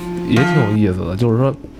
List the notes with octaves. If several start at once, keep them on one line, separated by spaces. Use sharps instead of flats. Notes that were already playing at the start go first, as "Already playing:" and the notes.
Already playing: F3
F3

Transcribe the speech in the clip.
也挺有意思的，就是说，